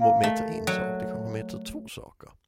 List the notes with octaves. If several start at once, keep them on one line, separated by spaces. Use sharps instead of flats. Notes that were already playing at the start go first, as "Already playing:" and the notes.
Already playing: A#3
A3
F#3